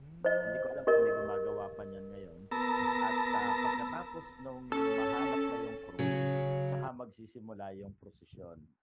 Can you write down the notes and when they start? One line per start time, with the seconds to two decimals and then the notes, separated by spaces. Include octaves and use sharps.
0.25 C5 D#5
0.87 G4 A#4 D#5
2.51 B3 A#4 A5 A#5 E6
4.72 C#4 A4
5.99 C#3 F#3